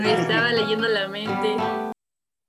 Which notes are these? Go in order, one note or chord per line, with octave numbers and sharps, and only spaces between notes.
B2 E3 A#3
C#4
C#4
G3 B3 C#4
A3 B3 G4